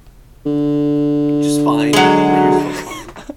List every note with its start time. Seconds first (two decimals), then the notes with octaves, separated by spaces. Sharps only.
0.46 D3
1.93 F#3 G#3